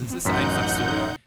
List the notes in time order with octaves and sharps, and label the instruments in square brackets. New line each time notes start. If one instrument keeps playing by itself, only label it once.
[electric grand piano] A1 F#2 B6 [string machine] D#4 F#5 G6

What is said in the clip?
Es ist einfach so. Ja.